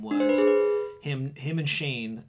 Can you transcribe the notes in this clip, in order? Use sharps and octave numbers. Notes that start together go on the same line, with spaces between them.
D4
C5
B4
G#4
B4